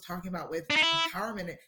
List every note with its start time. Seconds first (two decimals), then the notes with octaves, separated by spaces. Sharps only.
0.70 D4
0.76 D#4
0.82 E4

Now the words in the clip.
talking about with empowerment